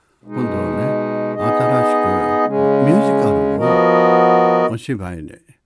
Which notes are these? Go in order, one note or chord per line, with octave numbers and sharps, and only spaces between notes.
B2 G#3 D#4
B3 D#4 G#4 D#5
C#3 G#3 C#4
F3 B3 F#4 A#4 D#5